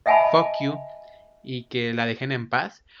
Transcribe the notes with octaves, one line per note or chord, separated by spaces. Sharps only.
D#5 E5 F#5 G#5 A5 B5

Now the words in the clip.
fuck you y que la dejen en paz.